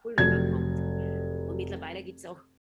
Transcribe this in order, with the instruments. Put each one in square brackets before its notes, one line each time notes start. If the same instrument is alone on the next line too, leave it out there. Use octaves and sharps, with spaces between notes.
[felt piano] F1 F#3 G#6